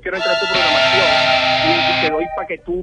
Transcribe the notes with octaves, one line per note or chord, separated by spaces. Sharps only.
E5 A5 F6
C4 A#4 D#5 G5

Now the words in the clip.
quiero entrar a tu programación y, y te doy para que tú